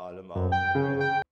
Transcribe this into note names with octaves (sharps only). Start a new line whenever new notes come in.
F#2
G5
C#3
G5